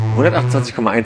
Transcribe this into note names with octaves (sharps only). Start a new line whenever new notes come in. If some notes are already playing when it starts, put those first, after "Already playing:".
Already playing: A2
B2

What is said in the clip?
128,1